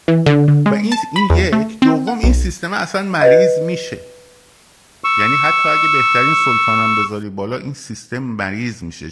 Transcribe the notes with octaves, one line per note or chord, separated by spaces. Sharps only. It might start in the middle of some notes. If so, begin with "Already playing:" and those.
E3
D3
D3
G#3
A5
B5
E2
A3
C4
F#5
B1
B4 D#5
C#6 E6